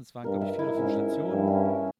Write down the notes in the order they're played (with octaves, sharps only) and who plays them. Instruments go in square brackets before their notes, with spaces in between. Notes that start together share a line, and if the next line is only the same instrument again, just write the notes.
[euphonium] G2 [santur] A#4
[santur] E5
E4
[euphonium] G#2 [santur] C#4
[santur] A#4
E5
[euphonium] G2 [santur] E4
[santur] C#4
A#4